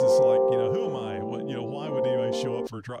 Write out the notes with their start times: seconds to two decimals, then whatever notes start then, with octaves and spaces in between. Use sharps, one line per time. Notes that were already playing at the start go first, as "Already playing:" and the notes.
Already playing: G2 D3 F3 A#3 F4 A#4
0.09 G4
0.83 A2 E3 G3
1.83 C3 G3 A#3 D4
2.33 F4